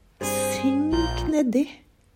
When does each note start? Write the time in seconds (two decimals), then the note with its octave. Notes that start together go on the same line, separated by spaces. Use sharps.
0.21 G2 G3 C4 G#4 C5
0.92 A#1 F4 A#5 G6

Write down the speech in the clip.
synke nedi